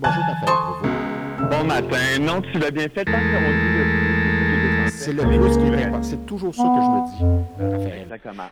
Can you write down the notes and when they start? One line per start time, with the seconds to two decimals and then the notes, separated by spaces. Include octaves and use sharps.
0.04 D3 E3 F#3 G#5 A5 F#6
0.47 A4 C5 C6 C#6 D#6
0.84 C#2 B3 C#4 F#4
1.38 F1 C#3 E6
1.71 F4 G4
3.07 E2 G#3 A3 A4 A#4
5.19 C#2 A#3
6.59 B3
7.15 F2
7.55 G2